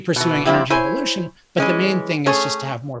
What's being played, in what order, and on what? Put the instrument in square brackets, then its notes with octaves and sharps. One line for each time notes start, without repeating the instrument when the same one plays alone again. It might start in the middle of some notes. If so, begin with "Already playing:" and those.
[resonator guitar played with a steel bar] B2 E3
F3 G3 C4 E4 G4
E4 C5 C#5 G#5
E3 G#3 C#4
A3 C#4 G#4 C#5